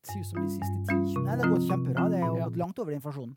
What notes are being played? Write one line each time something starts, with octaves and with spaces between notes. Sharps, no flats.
G2
G3 C#4 F4
G2
G3 C#4 F4
C3
F3 C4 F4
C3
F3 C4 F4
A#2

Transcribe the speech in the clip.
til som de siste 10-20 Nei, det har gått kjempebra. Det er jo Ja. gått langt over inflasjonen.